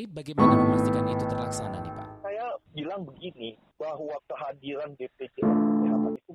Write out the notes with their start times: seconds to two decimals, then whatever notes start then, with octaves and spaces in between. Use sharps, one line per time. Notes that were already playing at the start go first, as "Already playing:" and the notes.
0.38 G#1 A2 B3 B4 C#6
5.42 A3 D4 F4 A4